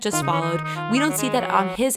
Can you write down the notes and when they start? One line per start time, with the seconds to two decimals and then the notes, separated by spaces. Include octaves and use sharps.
0.13 D#3 F4
0.22 C#3 D#4
0.31 D#3 C#4
0.42 D#4
0.64 D#4
0.76 F4
0.97 D#4
1.09 F#3
1.18 G#3
1.38 F3 F#3